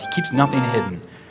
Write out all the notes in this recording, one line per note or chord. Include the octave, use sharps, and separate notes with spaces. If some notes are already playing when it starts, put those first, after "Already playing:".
G5
G1 A5
B2 A#3